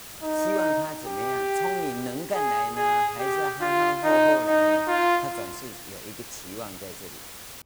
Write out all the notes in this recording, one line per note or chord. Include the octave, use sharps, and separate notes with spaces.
D#4
G4
G#4
G#4
G4
F4
D#4
D#4
F4